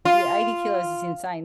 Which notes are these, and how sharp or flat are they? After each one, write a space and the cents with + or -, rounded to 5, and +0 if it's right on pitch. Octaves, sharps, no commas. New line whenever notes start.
F4 -5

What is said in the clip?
Yeah, eighty kilos is insane.